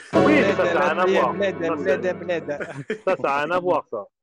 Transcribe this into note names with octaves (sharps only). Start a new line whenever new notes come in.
G2 C#3 A3 E4 F#4 C#5